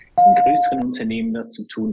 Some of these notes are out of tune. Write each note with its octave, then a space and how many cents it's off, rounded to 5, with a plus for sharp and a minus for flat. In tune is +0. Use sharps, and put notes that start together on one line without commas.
F5 +30